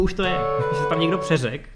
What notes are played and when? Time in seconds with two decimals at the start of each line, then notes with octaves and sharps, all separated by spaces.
0.23 D3 C#5
0.60 B4
0.96 C#5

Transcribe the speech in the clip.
už to je, že se tam někdo přeřek